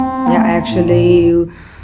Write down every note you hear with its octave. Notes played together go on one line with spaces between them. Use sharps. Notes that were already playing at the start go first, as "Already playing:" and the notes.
Already playing: C4
A#3
A3
A2
A#2
A2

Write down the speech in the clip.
yeah. I actually,